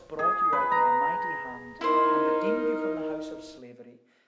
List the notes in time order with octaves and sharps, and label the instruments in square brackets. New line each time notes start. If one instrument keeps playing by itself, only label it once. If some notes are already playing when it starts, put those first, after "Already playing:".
[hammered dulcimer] G#4
B4
A#5
[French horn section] D#4 [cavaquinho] E4 C5 [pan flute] A#4